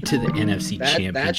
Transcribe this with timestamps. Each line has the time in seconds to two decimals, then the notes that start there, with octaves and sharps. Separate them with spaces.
0.08 A#3
0.17 D3
0.25 E3
0.34 D#4
0.42 F#3